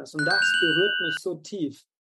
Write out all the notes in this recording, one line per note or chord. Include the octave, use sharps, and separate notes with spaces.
F#6
G6
F7
F#7